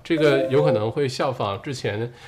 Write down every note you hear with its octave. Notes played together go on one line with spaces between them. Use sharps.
D5
E4
E5
C5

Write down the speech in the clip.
这个有可能会效仿之前